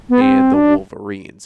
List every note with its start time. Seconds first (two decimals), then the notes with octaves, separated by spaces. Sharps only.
0.09 B3
0.21 C4
0.54 D4